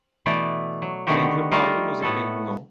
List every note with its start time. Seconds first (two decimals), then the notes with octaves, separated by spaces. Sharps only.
0.26 B2 E3 A3 B3 D5
0.82 F#3
1.07 D3 D#3 A3 B3 F#4 G4
1.52 G3 A3 D#4 F4 A#4
2.02 A2 B3 F#4 A4